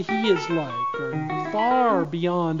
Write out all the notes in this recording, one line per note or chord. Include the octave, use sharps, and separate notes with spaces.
G4
A#4
A4
C5
C#6
A#4
D#3
F#4
E4
B5
A#4
C#4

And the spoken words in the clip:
He is like, are far beyond